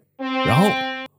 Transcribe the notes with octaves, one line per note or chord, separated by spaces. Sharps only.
C4